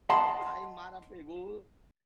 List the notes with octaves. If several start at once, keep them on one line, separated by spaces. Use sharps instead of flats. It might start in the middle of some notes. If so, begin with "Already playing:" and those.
D#5 F#5 A5 C6